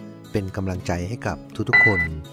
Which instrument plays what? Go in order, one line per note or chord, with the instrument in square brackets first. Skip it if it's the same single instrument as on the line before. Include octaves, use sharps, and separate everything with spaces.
[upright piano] B6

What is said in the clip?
เป็นกำลังใจให้กับทุกๆคน